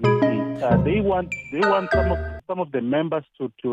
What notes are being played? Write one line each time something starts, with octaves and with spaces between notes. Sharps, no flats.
B2 G#3 G#4 B5 G#6 D7
C#4 D#5
G#1 D#2 C3 F#3 C5
D7
A#4 D#5 A5 D#6 F6 F#6
D#2 G4 E5 G6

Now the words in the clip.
You see, uh, they want they want some of some of the members to to